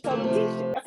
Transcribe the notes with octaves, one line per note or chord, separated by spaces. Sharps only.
A#3
A3
F#3
C3
F3